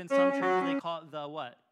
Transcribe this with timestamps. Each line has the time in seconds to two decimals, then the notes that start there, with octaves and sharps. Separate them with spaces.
0.09 C#4
0.29 C#4
0.40 F#3
0.61 C#4